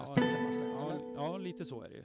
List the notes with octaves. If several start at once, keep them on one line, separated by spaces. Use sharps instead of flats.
B3 A4